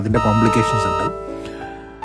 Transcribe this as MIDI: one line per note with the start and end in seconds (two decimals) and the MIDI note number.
0.16 1.07 75
0.16 1.07 82
0.16 1.07 88